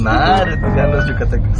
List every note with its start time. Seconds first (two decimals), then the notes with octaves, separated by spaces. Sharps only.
0.11 D#4
0.26 G#2
0.45 A#6
0.63 F#1
0.80 D5
0.99 F#6